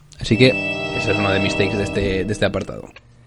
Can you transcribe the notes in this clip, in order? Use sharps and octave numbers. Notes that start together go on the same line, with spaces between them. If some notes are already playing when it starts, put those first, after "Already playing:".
G2 D#3 E5 E7